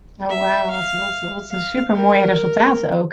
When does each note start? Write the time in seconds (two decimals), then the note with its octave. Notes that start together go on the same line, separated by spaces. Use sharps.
0.29 E5
0.70 F5
1.51 F5
1.95 A#4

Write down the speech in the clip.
Oh, wauw, wat, wat, wat een super mooie resultaten ook.